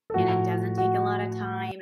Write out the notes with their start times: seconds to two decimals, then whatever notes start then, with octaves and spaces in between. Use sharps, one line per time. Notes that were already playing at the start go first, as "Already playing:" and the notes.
0.10 A4
0.14 A2 F3 A3 F#4
0.78 F#4